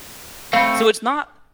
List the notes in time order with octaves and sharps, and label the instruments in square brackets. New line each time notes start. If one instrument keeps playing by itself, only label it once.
[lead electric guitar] A3 C4 [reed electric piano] F5 B5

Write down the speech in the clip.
So it's not